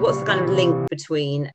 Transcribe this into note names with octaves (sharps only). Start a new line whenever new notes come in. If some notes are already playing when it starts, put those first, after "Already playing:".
Already playing: C#2 A#2 C#6
G3
E3
C3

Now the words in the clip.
what's the kind of link between